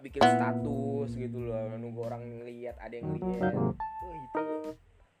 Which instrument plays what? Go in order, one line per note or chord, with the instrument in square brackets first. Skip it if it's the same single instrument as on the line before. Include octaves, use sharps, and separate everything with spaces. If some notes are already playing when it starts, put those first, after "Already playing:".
[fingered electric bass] A#2 [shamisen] B3 E4
[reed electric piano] F#2 D#3 F#3
F#3
C#2 F#2 F#3 D#4 F5 G6
G#2 C3 D#3 F#3 G#3 A#3
A5
D#4 A#4 D#5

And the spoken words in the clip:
bikin status gitu loh nunggu orang ngeliat ada yang ngeliat. Tuh itu